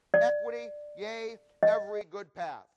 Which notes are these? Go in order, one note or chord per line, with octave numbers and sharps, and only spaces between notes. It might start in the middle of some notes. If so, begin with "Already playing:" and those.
D5
D#5